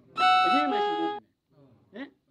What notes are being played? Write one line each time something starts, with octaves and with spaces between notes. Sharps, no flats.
F#5 E6
G#4